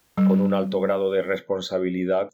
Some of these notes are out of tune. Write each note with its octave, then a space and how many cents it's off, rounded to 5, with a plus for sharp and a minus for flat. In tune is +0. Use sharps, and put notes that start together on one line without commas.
G3 -35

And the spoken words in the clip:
con un alto grado de responsabilidad.